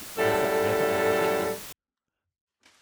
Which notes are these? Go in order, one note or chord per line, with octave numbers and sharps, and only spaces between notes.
F#2 A2 G3 A4